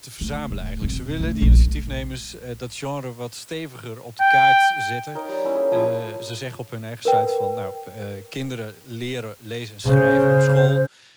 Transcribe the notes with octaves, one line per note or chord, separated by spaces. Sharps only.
A3
D1
E1 C4
C#3 A3
A#1 F2
G5
D#4 A#4 C#5
G3
A#3 C#4 E4
G#4
F3 E4
A#4 B4 G5
C#3 C5